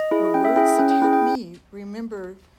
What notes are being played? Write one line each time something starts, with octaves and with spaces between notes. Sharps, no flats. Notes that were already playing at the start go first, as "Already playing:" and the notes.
Already playing: D#5
E4 G#4
C#4 G5
E5
E4 G#4 G5
C#4 G5
G5
E4 G#4 G5
G5